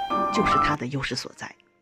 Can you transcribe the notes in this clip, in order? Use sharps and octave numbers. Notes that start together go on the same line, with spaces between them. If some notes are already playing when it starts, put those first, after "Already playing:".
Already playing: G5
G3 D4 D6
G1 C6
D6
E6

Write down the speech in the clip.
就是它的优势所在。